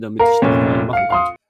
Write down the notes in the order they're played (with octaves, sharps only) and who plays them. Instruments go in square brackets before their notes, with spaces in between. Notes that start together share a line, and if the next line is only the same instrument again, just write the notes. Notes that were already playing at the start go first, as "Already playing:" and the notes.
[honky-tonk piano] A#4 F5
F1 A#2 C#4
F5 C#7
F5 C6 D#6